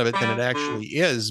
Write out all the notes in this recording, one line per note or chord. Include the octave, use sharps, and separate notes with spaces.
G3
D3
B2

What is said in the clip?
of it than it actually is.